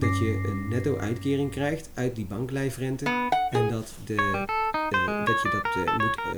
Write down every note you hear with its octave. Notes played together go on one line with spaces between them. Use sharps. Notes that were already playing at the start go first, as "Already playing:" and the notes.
G2 C#4 D6 A#6 C7
B3
F#5
G#4
C#5
G3
A4
D#4
C5
G#3
C#5
D5
A#4
A4
C#5
A#4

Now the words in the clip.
dat je een netto uitkering krijgt uit die banklijfrente en dat, de, uh, dat, je, dat, uh, moet,